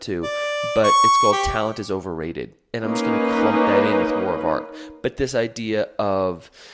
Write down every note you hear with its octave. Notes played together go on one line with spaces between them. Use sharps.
D5
C#6
G4
A#3 C#4 D#4 B4